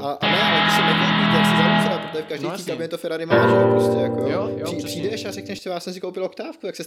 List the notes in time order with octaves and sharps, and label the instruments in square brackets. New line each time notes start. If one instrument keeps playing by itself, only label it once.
[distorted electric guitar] E3 G#3
[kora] G2 A#2 G3 C4